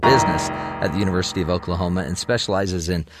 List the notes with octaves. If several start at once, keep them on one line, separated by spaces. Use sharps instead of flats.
F1 C2 D#3 A#5 C#6